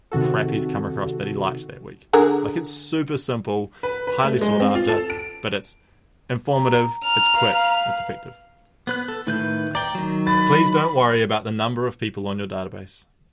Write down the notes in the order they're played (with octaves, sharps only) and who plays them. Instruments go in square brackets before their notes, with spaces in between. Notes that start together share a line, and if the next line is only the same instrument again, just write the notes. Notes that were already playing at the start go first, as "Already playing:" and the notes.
[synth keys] C3 D#3 F#4 A4
[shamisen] D3 G#4 A#4
[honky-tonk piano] B4
B4
A3
G#3
C4
F4
A4
D7
[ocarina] A#5
[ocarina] A#5 [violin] F6
[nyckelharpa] B4 F5
[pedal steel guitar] B3 B4 F#6
A4
[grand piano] A2 [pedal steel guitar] D#3 B4 G6
[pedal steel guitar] D5 G5 [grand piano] A#5
[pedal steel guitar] D#3 F#3
[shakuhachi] B5 [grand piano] A6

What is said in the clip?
crap he's come across that he liked that week. Like it's super simple, highly sought after, but it's informative, it's quick, it's effective. Please don't worry about the number of people on your database.